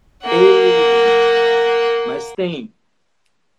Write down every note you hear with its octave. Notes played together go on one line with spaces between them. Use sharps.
A#3 F#5